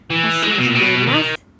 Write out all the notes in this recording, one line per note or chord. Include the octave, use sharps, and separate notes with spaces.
E3
G#3
F#3
B2
A#2
B2
D#3